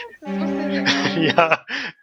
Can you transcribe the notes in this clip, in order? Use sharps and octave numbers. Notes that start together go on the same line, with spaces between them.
G3 C#4